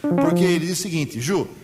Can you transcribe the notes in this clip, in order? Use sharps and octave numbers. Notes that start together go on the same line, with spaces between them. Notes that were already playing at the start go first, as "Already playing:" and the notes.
D4
F3
C#4
D#4
F3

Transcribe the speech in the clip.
porque ele diz o seguinte: Ju,